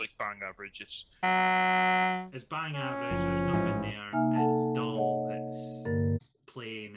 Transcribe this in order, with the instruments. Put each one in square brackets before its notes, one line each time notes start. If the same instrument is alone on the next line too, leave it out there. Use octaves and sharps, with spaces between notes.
[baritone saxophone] F#3
[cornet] C#4
[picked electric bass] F#1 [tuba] F3
[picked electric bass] A1 G#2 E3
[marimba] C3 A#3 D#4 E5 G#5 F6
A4 F#5 A5
C#5 D#5 F#5
G2 D3 A#3 A#4 A6